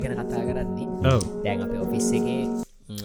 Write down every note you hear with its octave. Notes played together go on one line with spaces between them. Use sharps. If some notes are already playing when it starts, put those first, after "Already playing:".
Already playing: G#3 A#3
F#3
G#3
F#3
F#3
G#3
A#3
A#3
F#3
G#3
F#3